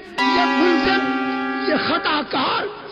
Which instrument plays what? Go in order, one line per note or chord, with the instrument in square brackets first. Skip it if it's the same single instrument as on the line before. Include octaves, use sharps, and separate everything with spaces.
[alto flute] C4 [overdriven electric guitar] C#4 [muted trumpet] G4 [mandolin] B5